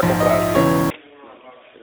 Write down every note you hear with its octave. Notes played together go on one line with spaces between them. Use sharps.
A#1 G#2 F3
D#5
E5
E1 E2 C#3 E3 C#5